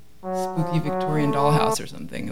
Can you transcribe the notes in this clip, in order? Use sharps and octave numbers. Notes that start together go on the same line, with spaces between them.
F#3
F3
F#3
A3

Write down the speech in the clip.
spooky Victorian dollhouse or something.